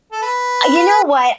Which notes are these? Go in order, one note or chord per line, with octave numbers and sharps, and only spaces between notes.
A4
B4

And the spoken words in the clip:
You know what?